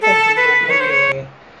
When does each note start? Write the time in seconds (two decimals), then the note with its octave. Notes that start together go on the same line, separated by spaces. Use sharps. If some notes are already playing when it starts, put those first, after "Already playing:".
0.02 A4
0.36 B4
0.70 C#5
0.80 C5
0.90 C#5